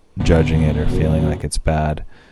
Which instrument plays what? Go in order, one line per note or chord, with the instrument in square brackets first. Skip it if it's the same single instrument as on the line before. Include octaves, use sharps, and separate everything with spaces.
[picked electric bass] A2 D3 B3
[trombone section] F#2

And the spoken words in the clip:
judging it or feeling like it's bad